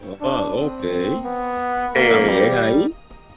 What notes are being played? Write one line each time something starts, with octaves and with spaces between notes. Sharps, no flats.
D4
C4
B3
A#3
G3